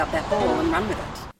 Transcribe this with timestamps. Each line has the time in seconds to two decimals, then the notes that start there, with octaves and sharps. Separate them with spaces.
0.31 D5
0.40 B3
0.49 F#4